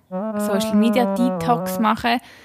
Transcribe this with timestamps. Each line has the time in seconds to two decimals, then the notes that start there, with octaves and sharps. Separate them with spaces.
0.12 F#3
0.22 A3
0.32 G#3
0.54 A3
0.75 G#3
0.97 G3
1.18 F#3
1.39 E3
1.60 F#3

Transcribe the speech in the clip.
Social Media Detox mache.